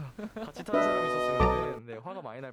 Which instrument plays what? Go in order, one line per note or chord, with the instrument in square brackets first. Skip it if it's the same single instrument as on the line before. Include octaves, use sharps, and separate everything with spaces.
[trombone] B2 [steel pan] D4 B4 E5 [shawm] D#5
[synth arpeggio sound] B1 F#3 A#5 [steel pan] A4 A5 D6